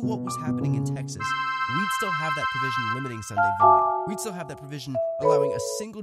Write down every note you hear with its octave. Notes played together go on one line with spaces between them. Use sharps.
B2
D6
B2
C#3
C6 E6 G6
F5 A5 F6
F#4 E5 F5 G#5 A5 D6
E5
A4 B4 C#5 B5